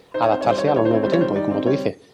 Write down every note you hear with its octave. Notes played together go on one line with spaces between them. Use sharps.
D#4 C5
C#5
C4 C5
C#5
G3
C5
D#3 C#5
C5
D#4 C#5
C5
C4 C#5
G3 C5
C#5
D#3 C5
D#4 D5
C4
G3 C#5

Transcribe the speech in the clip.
adaptarse a los nuevos tiempos y como tú dices,